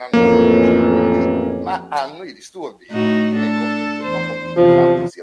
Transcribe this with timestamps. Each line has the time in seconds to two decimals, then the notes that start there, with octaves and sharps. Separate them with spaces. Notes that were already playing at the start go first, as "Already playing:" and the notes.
0.13 A1 F2 A#3 C#4
2.91 A2 D#4 F#4
3.35 D4 A4
4.03 E2 C5
4.57 E2 C3 F3